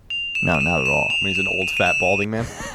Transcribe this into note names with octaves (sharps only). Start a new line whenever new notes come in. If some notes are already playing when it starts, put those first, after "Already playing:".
F7
E7
D#7
E7
E7
F7
E7
D#7
D#7
E7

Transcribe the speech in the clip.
No, not at all. when he's an old fat balding man.